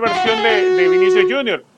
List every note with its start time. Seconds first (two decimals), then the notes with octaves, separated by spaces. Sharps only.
0.06 F4
0.15 F#4
0.26 A4
0.38 G#4
0.49 F#4